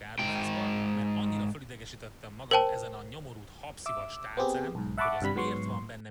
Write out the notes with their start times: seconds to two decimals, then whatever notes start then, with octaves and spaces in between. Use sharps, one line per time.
0.19 G#2 G5
2.51 A#4 C5 G5 A5
3.86 E5 D6 E6
4.37 B3 C4 G4 G#4
4.75 B1 G#2
4.98 E5 F#5 A5 B5 C#6 D6
5.21 G1 G2 C3 G3 B5 B6
5.36 G#2 F#3 B3 C6 C#6